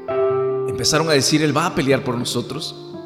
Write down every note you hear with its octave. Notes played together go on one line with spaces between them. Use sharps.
G4 E5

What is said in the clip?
empezaron a decir, Él va a pelear por nosotros.